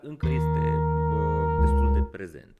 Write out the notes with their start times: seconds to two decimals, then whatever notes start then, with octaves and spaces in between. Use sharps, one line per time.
0.23 D#2 D#3 A#4
1.58 C#2